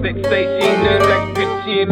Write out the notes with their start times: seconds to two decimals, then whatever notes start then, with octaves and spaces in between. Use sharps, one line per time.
0.24 C#4
0.61 G#3 A3 G4 A4
1.00 D#4 D5
1.35 G4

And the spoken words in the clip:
state to state, she ain't nothing like a bitch. She in